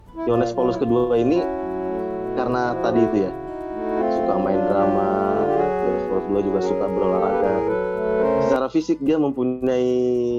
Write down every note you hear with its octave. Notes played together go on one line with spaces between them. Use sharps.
E4
A#2 F4
F#3 F4
E4
A#3 F4
A#2
C#4 E4 F#4
F#3
A3
B2
C#3
F3
G4
A3 E4 F#4
C#3
D#4
A3
C4 F4
F#3
D4 F4
F#3 F4 G4
A3
D3
G4
F#3 F#4 G#4
B3
E4
F#3
C#4 G#4 A#4
F#3
A#3 G4 A4
B4
A2 G#4 A#4
F#3 A4 B4
A3
C#4 A#4 C5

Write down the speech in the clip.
Yohanes Paulus kedua ini karena tadi itu ya suka main drama, Yohanes Paulus II juga suka berolahraga. Secara fisik dia mempunyai